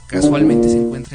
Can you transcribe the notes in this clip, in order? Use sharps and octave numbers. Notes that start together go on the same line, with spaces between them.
F#2
D3
C#3
G#2
A#2